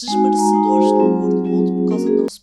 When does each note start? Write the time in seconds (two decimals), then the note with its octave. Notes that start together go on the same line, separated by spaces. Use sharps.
0.08 G#3 D#4 F#4 G#5
0.38 A#5
0.53 G#3 D#4 F#4 G#5
0.68 C5
0.77 F#4
0.85 G#4
1.00 F#3 C4 F4
1.45 F#3 C4 F4
1.91 A#3 C#4 F#4 A#4
2.07 G#4